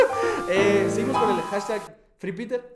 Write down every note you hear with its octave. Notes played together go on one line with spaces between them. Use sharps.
G5 D6
F4
A1 E3 G3 A3
G5 G#5 B5 C6 D#6 E6